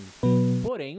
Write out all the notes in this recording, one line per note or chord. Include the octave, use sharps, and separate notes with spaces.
B2 F#3 B3 B4